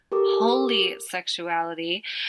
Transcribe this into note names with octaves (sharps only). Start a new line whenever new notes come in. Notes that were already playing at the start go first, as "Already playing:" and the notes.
G4 A4 A#4 D6